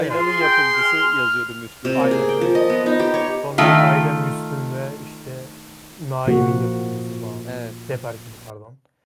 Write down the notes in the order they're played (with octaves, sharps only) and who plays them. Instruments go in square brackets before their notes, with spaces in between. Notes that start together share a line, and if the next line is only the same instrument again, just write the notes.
[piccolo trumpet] F4 [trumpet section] G#4 C6
[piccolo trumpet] G5
F6
[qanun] C3
A#3
G#4
G5
F3
D#5
B3
D#4
G4
C#5
[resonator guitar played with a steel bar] D#3 A3 F4
[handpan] A#2 F3 A#3 F#4